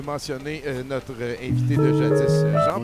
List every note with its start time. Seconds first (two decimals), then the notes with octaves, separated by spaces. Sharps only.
1.49 B2 B3 D4
1.76 D3 D#4 A4
2.10 G#4 A#4 C#5
2.28 D#3 C4
2.53 D5 E5 E6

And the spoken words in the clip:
mentionner euh, notre euh, invité de jadis, euh, Jean